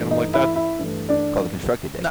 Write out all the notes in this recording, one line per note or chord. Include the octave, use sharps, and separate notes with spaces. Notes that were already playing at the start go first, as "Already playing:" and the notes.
Already playing: G2 E3 A3
D#4 D#5
E4 E5
E4 E5
G2 E3 A3
D4 D5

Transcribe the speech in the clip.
and I'm like, "That's called the constructed deck. No.